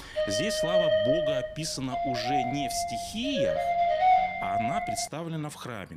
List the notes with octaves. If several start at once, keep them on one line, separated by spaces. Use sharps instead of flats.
D#5
F5
F5
D#5
F#5
F5
D#5
C#5
D#5
F5
F5
F5
D#5
F#5
F5